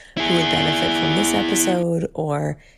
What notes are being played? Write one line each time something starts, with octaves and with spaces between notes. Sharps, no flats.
E4 G#4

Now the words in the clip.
who would benefit from this episode or